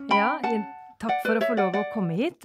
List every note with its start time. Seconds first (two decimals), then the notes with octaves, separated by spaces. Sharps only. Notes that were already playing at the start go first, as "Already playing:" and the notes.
Already playing: C#4
0.11 G5 B5
0.43 F#5 A5
1.09 D5 F#5
1.25 B4 D5
1.41 C#5 E5
1.57 D5 F#5
1.73 D5 F#5